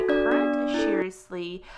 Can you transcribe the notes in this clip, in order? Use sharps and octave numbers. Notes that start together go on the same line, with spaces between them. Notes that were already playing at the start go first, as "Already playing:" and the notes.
Already playing: F#4 A4
D4 D5
B3 D4 D5
E4 A4